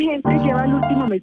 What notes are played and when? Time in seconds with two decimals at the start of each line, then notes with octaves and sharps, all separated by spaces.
0.25 D#2 D3 G3 A#3 D4
0.83 F5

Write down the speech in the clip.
gente lleva el último mes